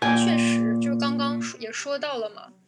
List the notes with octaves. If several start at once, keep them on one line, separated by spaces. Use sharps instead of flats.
A#2 G5 G#5